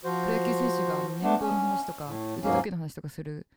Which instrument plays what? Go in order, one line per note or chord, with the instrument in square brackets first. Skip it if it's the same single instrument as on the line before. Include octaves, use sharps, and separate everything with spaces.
[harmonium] F3 F#4 C5
A3 B3 D4
C#4
A2
D#2 G#2 F#3 A#3 C#4